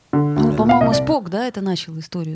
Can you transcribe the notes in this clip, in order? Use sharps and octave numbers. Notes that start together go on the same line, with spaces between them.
D3
D2
A#2
F5
C2 D#5
D5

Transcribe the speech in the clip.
Ну, по-моему, Спок, да, это начал историю.